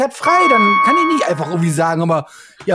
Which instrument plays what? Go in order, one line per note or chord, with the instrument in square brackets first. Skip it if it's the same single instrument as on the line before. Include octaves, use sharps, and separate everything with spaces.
[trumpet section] G#3 D#4 C#6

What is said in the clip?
halt frei. Dann kann ich nicht einfach irgendwie sagen, aber ja,